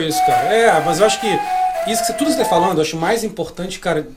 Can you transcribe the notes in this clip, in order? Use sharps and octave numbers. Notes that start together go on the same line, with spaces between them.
F#5
F#5
F5
G5
G5
G5
G#5
F#5
E5
F5
E5
A5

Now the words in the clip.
isso, cara. É, mas eu acho que isso que você, tudo que você tá falando, eu acho mais importante, cara.